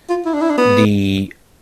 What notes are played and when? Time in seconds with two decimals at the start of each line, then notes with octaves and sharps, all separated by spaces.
0.09 F4
0.25 E4
0.33 D4
0.41 E4
0.50 D4
0.58 B3